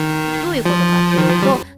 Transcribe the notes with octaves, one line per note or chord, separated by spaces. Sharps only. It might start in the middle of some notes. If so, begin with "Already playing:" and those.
Already playing: D#3
F3
D#3
F3
G3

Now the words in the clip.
どういうことかっていうと